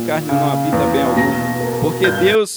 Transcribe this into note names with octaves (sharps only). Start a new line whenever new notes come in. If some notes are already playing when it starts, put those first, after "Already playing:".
Already playing: A#2
C#3
E2
B2 A#6
A#3
G2 G6